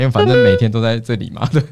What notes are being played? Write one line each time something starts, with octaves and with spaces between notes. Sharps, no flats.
G#4
F#4
B4